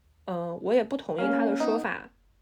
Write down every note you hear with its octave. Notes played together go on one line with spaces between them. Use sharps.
A#3 C#4 F5
B3 D#4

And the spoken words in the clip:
嗯，我也不同意他的说法。